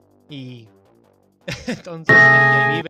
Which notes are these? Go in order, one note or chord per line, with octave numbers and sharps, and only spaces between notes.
C3 A3 G#4 A#6